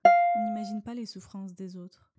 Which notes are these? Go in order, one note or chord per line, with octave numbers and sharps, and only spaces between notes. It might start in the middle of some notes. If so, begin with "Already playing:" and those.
F5